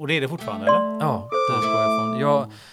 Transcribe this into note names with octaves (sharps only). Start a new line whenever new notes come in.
A3 G4
D5 C6
A4 C5 D6
A3 E4